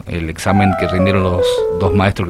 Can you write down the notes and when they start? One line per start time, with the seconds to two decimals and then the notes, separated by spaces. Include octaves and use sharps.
0.48 G5
0.56 F#5
0.63 F5
0.71 E5
0.79 D#5
0.99 C#5
1.19 C5
1.39 B4
1.58 A4
1.84 G#4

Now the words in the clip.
El examen que rindieron los dos maestros